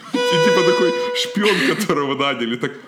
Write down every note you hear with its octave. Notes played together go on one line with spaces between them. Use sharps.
B4